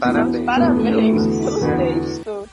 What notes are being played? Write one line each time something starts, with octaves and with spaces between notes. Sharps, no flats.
E2 E3 B3 D4 F#4
E2 E3 B3 D4 F#4
A3
A3
E2 D3 B3 F#4
E2 D3 B3 F#4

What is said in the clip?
Parabéns, os parabéns pelo É. texto.